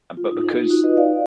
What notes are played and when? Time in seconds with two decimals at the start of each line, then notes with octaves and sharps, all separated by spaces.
0.17 F4
0.31 D#4
0.44 D#4
0.57 F4
0.70 D#4 F#4
0.84 B4 D#5
0.97 D5 F5